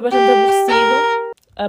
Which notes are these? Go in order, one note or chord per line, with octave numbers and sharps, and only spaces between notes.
G4
A#4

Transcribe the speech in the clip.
bastante aborrecido, a